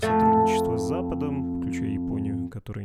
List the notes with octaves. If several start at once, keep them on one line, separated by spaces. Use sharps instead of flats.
F2 A3